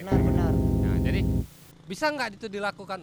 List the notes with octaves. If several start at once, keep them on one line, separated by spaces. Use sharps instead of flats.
A#1 E2 G#2 C3